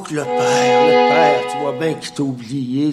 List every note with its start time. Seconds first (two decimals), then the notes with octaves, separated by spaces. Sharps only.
0.22 B3 G#4